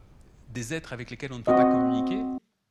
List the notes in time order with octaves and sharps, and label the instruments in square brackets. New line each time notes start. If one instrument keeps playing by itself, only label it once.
[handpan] C4 F#4 D#5